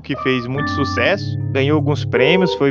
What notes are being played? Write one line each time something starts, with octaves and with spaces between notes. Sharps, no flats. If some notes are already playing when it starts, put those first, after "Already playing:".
D#5 D6
F#2 A2 C4 D4 D6 A6
G#2 C#3
G4 A#4 B4 A#5